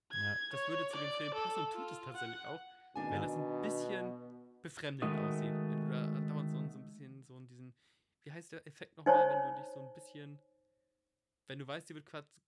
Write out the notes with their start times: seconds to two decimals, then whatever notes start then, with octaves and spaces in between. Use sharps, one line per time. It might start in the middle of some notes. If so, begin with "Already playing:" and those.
0.12 G#6
0.53 C#5
0.93 D5
1.34 A4
1.74 F4
2.16 F#5
2.95 B2 D#3 D4 G#5
5.02 D#3 G#3 A3 D#4 F#4 D#5
9.06 D#4 C5 C#5 A5